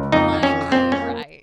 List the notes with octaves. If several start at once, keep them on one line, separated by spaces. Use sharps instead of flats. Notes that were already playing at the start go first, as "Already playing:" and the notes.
Already playing: C#2
F2 D#4
F2 C#4
F2 C4
C#4
A#3